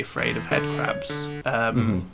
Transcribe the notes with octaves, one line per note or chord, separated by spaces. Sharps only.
E2
D3
C#5
D3